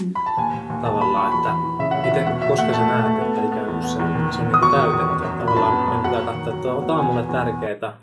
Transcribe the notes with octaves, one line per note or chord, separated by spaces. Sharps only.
B5
A5
D#2 G#5
D#2
D#2
D#2 A5
F#3 B5
F#3 C#6
E2 B5
E3
E3
C#3 E5
C#3 F#5
E5
E2
B2 F#5
B2 E5
A3 F#5
A3 A5
A3
A3
B3
B3
B3
E2
B3
E2
D#3
D#3
B3
D#6
F#3 C#6
D#3
E2
F#2
F#2
F#2
B5
F#2 A5
B3
F#2
F#3 F#5
F#3
D#3
F#3
B3
F#3
E2 G#5
B3
E2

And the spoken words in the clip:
Mm. Tavallaan, että miten, koska sä näet, että ikään kuin se on, se on niin kuin täytetty. Että tavallaan meidän pitää katsoa, että tämä on mulle tärkeää,